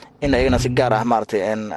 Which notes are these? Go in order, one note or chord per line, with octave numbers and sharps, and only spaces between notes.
G2
F2
D3
F#2
B2